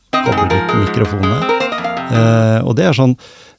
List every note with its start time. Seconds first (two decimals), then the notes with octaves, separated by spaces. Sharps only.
0.13 C4 D#5
0.26 A#4
0.32 G#2
0.37 G#4
0.50 F3 A#4
0.69 G#3
0.87 G#2
1.05 G#2
1.23 G#3
1.41 C4
1.49 A#4
1.60 A#3 C5
1.72 D#5
1.78 F2
1.84 F5
1.97 C3
2.15 D#3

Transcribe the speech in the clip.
kobler ut mikrofonen her, og det er sånn